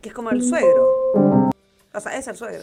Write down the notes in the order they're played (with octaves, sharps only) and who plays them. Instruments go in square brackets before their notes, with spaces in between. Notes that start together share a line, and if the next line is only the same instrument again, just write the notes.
[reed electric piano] B3
C5
[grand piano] D3 G3 G#3
C3